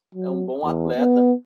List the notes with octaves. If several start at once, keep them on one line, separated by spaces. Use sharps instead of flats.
F#3
E2
B3